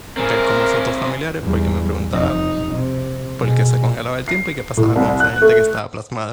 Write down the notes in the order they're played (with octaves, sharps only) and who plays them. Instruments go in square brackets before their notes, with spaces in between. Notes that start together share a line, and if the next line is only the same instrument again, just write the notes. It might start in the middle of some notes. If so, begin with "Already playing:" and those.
[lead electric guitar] C4 G#4 [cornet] A#4
[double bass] E2 G3
F1 D#4
C3
B2 G#3
[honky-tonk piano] C7
A2
C2
F#6
A3